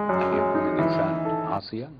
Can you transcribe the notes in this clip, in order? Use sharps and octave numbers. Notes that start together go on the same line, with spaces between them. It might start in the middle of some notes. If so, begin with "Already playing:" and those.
Already playing: G#3
F#2
G#3
D#4
E3
D#4
A4